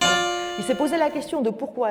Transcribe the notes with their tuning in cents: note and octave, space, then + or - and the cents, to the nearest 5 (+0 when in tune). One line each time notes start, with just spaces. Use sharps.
F4 +15 D5 +0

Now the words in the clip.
Alors il s'est posé la question de pourquoi.